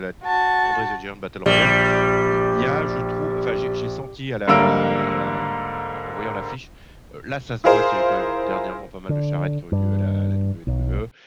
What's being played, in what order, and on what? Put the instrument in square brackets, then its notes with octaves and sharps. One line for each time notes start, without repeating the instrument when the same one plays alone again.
[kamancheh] F#4 A5
[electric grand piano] A#1 [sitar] G3
[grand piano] G#2 D3 G3 A#3 E6 D7
[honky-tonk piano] E4 F4 G#4 A#4 C5
[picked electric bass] D3
G2
B1